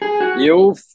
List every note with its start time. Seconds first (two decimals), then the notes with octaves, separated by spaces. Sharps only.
0.02 G#4
0.20 F#4